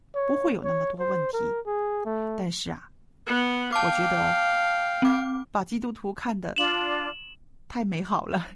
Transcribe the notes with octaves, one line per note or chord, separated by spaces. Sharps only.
C#5
C#5
C5
A#4
G#4
A3
B3 F#5
F5 G5 A5 D6
C4 D6
D4 F4 E7 F#7